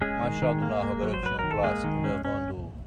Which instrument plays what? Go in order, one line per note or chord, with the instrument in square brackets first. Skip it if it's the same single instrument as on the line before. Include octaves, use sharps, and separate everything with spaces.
[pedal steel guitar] G#3 C#4 G#4
D#3
D#3
A#3
A#3
F#3
C5
F#3 B4
D#3 A#4
A4
G#3 A#3 G#4
D#3
C#4
C#4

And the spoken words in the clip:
Machado narra o garotinho plástico levando